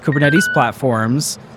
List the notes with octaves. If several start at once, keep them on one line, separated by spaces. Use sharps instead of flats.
A#6
G6
F#6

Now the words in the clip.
Kubernetes platforms